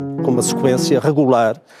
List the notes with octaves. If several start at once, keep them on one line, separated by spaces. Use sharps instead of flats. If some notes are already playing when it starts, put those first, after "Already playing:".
Already playing: C#3
E3
F#3
A#3
F#3
E3